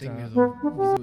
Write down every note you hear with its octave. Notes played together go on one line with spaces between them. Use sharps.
B3
D4
G4